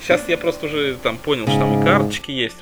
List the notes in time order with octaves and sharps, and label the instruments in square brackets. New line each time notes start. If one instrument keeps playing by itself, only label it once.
[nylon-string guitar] D4
[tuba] G#2 [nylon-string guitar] C#3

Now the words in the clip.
Сейчас я просто уже там понял, что там и карточки есть.